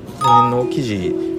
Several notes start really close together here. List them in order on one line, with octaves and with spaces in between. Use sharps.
D#6 A#5 G#5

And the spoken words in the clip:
この辺の記事